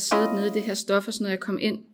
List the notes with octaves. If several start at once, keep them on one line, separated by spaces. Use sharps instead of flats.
C#4 E4 F4 D#5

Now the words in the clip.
siddet nede i det her stof, og sådan, når jeg kom ind